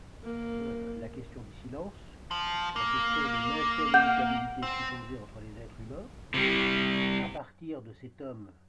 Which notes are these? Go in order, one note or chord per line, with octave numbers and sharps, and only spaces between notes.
A#3
F3
A#3
F#5 G6
C4
C3 G3